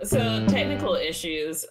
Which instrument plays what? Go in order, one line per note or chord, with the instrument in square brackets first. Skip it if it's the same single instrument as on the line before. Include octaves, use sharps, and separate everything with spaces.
[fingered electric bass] A2 [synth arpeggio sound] C3
[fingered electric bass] G2 [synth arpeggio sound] G3